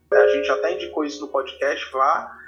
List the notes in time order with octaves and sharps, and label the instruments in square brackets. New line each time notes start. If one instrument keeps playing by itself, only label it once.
[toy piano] G#4 C5 D5